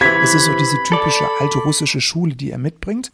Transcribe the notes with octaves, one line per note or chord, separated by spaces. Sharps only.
C3 E3 B5 G#6 B6
A4 D5